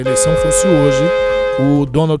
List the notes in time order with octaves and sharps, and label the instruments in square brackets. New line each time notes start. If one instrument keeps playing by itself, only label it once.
[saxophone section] G#4 C5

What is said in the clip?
eleição fosse hoje, o Donald